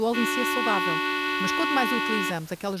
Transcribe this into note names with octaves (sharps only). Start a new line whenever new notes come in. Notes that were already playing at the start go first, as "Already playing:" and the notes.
D4 F#4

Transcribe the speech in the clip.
o óleo em si é saudável. Mas quanto mais utilizamos, aquelas